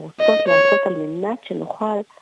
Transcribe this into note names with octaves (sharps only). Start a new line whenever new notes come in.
D#5
C#5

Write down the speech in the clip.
רוצות לעשות על מנת שנוכל